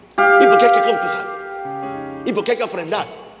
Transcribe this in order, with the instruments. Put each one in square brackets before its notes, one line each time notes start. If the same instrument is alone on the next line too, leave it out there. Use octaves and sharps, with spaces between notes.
[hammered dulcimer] G4 F5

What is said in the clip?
¿Y por qué hay que confesar? ¿Y por qué hay que ofrendar?